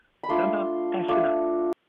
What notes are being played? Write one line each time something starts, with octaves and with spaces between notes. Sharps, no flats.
B5
A3 D4 F4 C6
A3 D4 F4